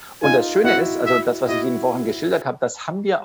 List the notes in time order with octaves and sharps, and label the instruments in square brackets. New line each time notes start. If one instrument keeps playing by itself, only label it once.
[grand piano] D#4 F4 [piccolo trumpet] G#5
[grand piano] E4 F#4 [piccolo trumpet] F#5
[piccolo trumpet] E5
[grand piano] E4 F#4 [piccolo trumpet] D#5